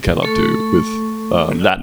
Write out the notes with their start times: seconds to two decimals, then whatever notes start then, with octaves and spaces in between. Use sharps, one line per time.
0.23 A3 A4 C#6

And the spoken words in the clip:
cannot do with um, that